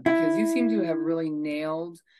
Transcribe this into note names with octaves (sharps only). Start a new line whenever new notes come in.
E4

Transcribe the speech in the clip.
because you seem to have really nailed